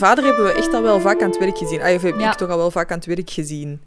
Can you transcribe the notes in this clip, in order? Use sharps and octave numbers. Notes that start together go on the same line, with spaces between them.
D5
E4
F4
A4
B4
D5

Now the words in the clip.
vader hebben we echt al wel vaak aan het werk gezien. Ah, of heb Ja. ik toch al wel vaak aan het werk gezien.